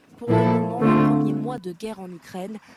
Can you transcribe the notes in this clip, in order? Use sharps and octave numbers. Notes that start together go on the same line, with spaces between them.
A#2 F3 A#3 E4 A4
D3 A3 C4 F4